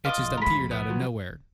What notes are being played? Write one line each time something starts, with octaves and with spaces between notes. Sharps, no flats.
F4 D#5 D6
A#1
A2 F3 G#3 A#5 B5
B1 F2
B3
D#3 F3 F#3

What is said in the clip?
It just appeared out of nowhere.